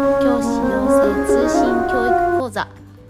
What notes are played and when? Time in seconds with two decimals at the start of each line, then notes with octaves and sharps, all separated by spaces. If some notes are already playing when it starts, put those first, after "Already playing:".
Already playing: C#4
0.42 A#3
0.63 C4
0.83 C#4
1.04 G#4
1.30 C#4
1.42 D#4
1.54 F4
1.66 F#4
1.87 F#4
2.08 F4